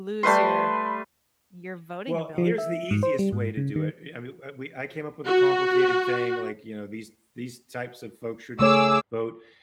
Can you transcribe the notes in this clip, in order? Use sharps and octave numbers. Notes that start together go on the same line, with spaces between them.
G3 A3 B4 C6
F3
E5
G#2
C5
G3
G#2
C#3
D#3
F#4
C#3 A3 G#4 C#5 D6 E6